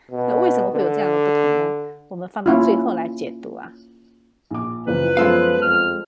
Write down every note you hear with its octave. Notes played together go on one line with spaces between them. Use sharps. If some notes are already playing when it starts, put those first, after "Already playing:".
B2
D3
A#3 C#4 E4 F4
A#1 D6
F#1 E3 F3 B4
F#2 F3 G#3 B3 F4 A4 F5
F2 F6